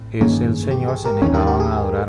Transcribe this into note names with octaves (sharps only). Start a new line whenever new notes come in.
G2 D#3 A#3 C#4 G#4
G4
G#4
G4 A#4
D#2 D#3 G#3 C#4 G#4
G4 A#4
G4 A#4
G#4